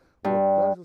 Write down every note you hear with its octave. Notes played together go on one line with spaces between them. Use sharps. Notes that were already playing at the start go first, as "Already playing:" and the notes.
G2